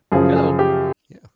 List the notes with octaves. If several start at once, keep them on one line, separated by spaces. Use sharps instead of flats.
F#2 C#3 F3 G#4
G#4
G4